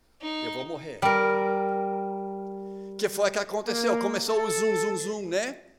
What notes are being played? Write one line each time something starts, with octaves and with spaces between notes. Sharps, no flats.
D#4
G3 A#4
A#3
A4